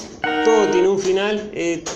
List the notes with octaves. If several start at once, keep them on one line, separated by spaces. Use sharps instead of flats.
D#4 A#4 F#5 A#5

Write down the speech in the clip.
todo tiene un final.